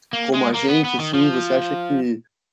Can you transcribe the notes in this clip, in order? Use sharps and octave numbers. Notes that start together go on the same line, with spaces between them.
A#3
G#3
A#3
B3
B3
D#3
F3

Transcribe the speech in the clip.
como a gente, assim? Você acha que,